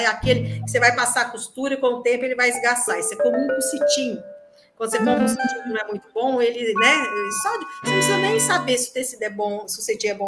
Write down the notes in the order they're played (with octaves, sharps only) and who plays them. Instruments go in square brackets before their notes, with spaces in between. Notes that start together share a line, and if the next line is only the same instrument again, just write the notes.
[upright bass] A2 D#3
[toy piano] G5
A4
D5
E5
C5
D5
[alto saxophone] A4
D4
C4
G5
[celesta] C#6 F#6 D#7
[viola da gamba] D3 B3 B4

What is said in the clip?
É aquele que você vai passar a costura e com o tempo ele vai esgaçar. Isso é comum com cetim. Quando você compra um cetim que não é muito bom, ele, né? Só, você não precisa nem saber se o tecido é bom, se o cetim é bom